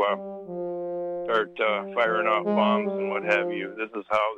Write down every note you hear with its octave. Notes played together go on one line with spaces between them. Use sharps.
G3
F3
G3
F3
G#3
G3
F3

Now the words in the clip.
uh, start uh, firing off bombs and what have you. This is how